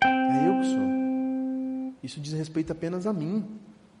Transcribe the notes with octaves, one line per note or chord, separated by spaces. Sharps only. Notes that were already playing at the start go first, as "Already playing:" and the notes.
C4 G5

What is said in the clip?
É eu que sou. Isso diz respeito apenas a mim.